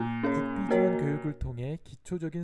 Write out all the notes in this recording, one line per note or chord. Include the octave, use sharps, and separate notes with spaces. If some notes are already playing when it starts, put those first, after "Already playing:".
Already playing: A#2
C#4 G#4 C#5
A#3 F#4 A#4 C#5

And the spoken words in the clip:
국비 지원 교육을 통해 기초적인